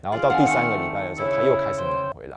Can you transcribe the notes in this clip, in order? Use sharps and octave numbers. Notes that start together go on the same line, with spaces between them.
F4 G#4 D5
D#3 C4 D4 F5 F#5 G#5
A3 C#7
C#3 C#4 E4
C5 G5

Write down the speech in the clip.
然后到第三个礼拜的时候，它又开始暖回来。